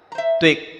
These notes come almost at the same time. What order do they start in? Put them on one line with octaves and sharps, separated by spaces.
A#5 C5 E5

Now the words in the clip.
tuyệt